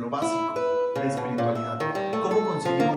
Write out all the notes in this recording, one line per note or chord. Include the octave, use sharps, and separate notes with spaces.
E4
B4
C#3
B2
A#2
E5
D#3
G3
A3
A4
F3
A#3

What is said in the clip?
lo básico, la espiritualidad. ¿Cómo conseguimos